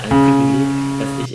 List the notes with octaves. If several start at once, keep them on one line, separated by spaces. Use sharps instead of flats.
C#3